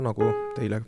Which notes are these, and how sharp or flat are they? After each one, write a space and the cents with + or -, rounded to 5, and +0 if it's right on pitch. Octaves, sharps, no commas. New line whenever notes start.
G#4 +0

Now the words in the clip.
nagu teile